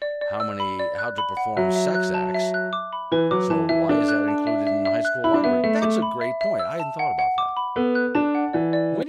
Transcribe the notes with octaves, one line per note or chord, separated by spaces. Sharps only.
D5
D5
E6
B5
D5
F#6
B5
F#5
F#3 E5
E5
F#6
A5
E5
F#6
D6
B5
E3 B4
F#3 D6
E3 A5
E3 E5
D4 A4
F#6
A5
E5
E5
E5
F#6
E4 B5
D4
B3 E5
A3 E5
A3 D6
B5
E5
E5
E6
A5
F#5
F#5
D6
B5
B3 A4
F#6
D4 A5
F#5
E3 D5
D5